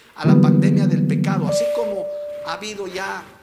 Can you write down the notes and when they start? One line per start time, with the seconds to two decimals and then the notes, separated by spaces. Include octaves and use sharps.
0.24 D3 E3 F#3 G3 A#3 B3
1.49 D5